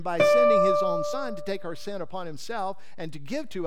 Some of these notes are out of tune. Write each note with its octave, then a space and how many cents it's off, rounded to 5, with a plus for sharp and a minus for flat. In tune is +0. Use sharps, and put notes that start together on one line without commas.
D5 +10